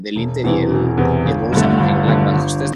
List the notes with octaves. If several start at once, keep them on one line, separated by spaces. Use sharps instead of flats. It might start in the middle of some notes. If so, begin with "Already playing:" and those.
E1
E2 C3 E3
E1
E2 C3 E3
G1
G2 D3 A3
G1
G2 D3 A3
G1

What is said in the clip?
del Inter y el, y el Borussia Mönchengladbach. ¿Ustedes